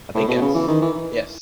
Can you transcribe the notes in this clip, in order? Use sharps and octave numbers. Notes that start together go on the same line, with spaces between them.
A2
B2
C#3
E3
D#3
E3